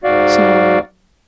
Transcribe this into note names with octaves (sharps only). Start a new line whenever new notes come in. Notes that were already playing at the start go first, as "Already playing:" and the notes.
G#2 F#4 D5 F5